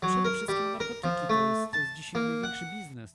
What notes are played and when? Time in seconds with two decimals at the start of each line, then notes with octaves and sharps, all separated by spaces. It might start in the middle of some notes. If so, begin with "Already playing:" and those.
0.02 F#3
0.25 A#4
0.48 G3
0.80 A#4
1.04 F3
1.29 A3
1.73 A5
2.15 A#3
2.43 F#5